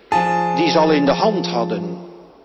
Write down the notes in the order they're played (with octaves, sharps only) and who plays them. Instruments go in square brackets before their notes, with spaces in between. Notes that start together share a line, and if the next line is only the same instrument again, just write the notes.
[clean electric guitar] F3 F4 G#4 [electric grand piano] A5